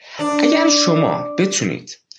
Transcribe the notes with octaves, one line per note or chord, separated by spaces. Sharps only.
D4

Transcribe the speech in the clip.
اگر شما بتونید